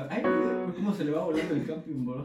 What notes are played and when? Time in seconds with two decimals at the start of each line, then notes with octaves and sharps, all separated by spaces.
0.24 F#3 B3 F#4 C#5
1.33 G#3 D#4 F#4 C#5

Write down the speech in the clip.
hay video, pues cómo se le va volando el camping, boludo.